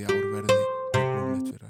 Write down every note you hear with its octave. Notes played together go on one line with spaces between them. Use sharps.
G4
C5
C3